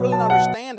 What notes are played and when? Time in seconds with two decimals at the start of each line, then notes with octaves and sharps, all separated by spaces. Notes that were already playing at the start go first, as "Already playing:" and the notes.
Already playing: B2 F#3 B3
0.12 A5
0.30 F#5